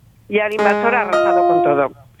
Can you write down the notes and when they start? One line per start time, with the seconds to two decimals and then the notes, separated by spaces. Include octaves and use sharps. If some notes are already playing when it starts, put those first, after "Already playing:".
0.59 G#3
1.13 F4 D#5 F6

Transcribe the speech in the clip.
Ya el invasor ha arrasado con todo.